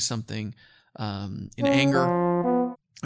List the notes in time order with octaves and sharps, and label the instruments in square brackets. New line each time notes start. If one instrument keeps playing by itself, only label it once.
[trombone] C#4
F3
B3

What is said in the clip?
something um, in anger I